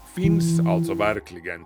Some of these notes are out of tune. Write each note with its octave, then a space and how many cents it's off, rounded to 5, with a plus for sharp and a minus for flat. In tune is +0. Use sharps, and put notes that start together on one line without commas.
E3 +20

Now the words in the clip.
finns alltså verkligen